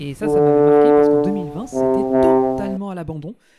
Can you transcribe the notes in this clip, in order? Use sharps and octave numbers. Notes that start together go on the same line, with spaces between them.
D3
C3
C3